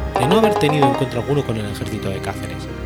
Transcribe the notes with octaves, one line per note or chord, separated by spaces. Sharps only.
G3
G#3
A3
G#3
G#3
C4
C#4
D#4